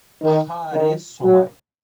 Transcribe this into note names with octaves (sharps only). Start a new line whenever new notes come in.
D#3
D#3
F#3